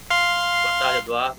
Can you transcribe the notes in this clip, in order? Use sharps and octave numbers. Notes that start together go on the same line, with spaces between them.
F5 C6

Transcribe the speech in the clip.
Boa tarde, Eduardo.